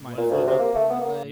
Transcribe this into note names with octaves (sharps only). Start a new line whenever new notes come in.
A#2
D2
C3
A#3
A3
B3
A#3